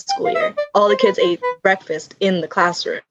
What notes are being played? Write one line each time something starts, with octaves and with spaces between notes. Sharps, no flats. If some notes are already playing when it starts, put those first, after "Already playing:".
G5
F5
E5
D#5
D5
C5
C5
B4
C5
B4